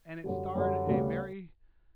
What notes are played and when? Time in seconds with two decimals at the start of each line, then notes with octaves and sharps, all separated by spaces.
0.24 F#2 D3 G3
0.55 F#2 D3 G3
0.87 D2 C#3 G3 B3